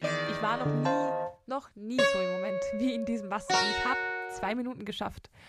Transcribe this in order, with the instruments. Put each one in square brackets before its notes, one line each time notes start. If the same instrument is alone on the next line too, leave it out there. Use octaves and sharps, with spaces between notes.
[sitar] E2 D#3 D5
[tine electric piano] D3
C5 F5 A5
[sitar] C#5
F#4 A#4